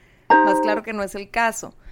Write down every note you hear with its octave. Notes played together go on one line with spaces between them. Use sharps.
D#4 G4 C5 A#5